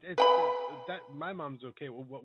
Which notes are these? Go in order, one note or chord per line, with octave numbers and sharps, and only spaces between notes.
B4 G5 B5